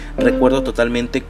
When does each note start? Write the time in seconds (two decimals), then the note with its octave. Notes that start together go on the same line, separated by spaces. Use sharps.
0.18 C4